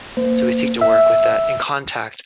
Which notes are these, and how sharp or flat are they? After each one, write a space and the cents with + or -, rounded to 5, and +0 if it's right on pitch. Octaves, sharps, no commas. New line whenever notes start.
A#3 -10 C5 -40
E5 +0 E6 +0